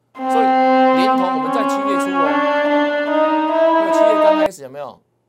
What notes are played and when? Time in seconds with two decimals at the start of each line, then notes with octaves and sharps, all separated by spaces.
0.19 C4
1.44 C#4
1.86 C#4
2.27 D4
2.69 D4
3.11 D#4
3.52 E4
3.94 D#4